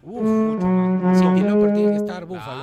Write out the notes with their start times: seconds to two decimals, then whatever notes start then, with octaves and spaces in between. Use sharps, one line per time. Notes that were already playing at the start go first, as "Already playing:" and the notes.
0.18 A3
0.61 F#3
1.03 F#3
1.44 G#3